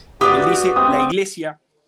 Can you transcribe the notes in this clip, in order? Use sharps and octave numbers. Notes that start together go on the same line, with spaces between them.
F#4 G4 B4 D5 D#6
C4 D#6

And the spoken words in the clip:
Él dice, la iglesia,